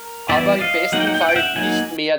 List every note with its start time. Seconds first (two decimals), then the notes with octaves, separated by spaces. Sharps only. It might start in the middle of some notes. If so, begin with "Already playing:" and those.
Already playing: A#4
0.29 E3 G3 B3 E4 D5 E5
0.61 D#5 F5
0.92 F#3 A#3 D#4 F#5
1.00 G5
1.07 F#5
1.14 G5
1.21 F#5
1.29 G5
1.36 E5 F#5
1.56 F#3 A#3 D#4 F#5 G#5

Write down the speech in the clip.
aber im besten Fall nicht mehr.